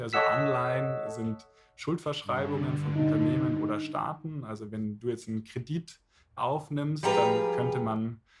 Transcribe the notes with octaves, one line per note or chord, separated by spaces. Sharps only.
A4 C#5 D#5 F#5 E6 B6
G2 D3
D#4
F3 G3 G#4 B4 G5 A#5